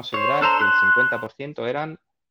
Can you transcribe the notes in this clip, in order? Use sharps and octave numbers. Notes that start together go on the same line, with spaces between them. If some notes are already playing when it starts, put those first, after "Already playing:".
C5 C#5
D4 A4 C5 A#5
C6 F#6